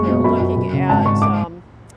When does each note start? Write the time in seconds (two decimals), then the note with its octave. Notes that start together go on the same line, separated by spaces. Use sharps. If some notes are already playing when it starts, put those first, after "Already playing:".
Already playing: F#1 G#3 C#6
0.08 B2
0.24 F#2 B5
0.40 F#2
0.57 F#2
0.73 C#3
0.89 G#1 A5
1.05 G#2 C#6
1.22 D6